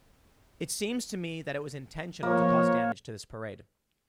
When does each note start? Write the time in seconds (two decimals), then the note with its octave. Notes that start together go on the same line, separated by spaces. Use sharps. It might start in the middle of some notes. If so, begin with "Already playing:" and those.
2.23 F3 A#3 C#5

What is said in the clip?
It seems to me that it was intentional to cause damage to this parade.